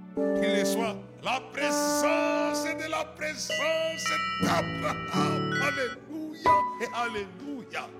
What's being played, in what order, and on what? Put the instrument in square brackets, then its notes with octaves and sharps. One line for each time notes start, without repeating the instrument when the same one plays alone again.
[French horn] G3 [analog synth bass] C#4 [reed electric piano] A4 [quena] D5
[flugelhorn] D4
[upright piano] D#5 [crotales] B6 F7 F#7
[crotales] E6 A#6 D7
[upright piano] A1 F#2
[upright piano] A2 D3 F#3 [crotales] E6
[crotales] F#6 B6
[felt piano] B5